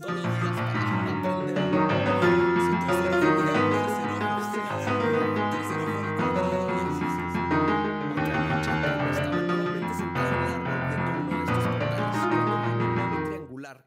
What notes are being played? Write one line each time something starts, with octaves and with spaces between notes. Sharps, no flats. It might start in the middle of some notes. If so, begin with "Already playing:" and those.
Already playing: F4
F3
A#1
F3
A#1
G#2
F#2
D3
F#3
D3
F#2 D3 D4
D#3 F#3 D#4
G#1 D3 D4
F#3 B3
F2 F3 F4
F2
F2
F2
F3 F#3 F4
F#3
F4
D#3 F#3 D#4
D#3 D#4
D4
G#2 B3
G#3
G#3
G#2
G#3
G#3
G#3
G#1
G#2 B3
D#3 A#3
B3
G#2
G#3
G#2
D#3
G#2
D#3
F2 B3
F#3
F#3
F2
D3
F2
F2
F2
D3 D#3 D#4
G#3
G#3
D3
D#2
D#2
D#2
D#2
D3 D4
F1
D3 D4
F3
F3
F3
F2
F2
F1 B3
F2
F2
F1
F1
F2
D3
F2
A#1 B3
A#1
A#1 D3 D4
G#3
G#3 D#4
F4
A#2 D#3 D#4
G#3
A#2
F2
F2
D#3